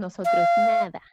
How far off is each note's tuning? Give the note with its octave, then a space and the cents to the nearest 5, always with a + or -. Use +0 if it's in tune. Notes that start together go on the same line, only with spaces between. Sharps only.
F5 -25